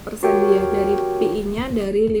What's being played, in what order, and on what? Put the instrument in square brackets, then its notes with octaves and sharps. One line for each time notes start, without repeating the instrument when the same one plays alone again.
[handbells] F#4 G4 A#4 C#5 G5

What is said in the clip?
persen dia dari PI-nya dari